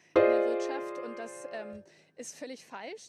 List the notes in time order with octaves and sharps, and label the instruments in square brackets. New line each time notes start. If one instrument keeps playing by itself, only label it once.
[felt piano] F4 G#4 C5 D5 D#5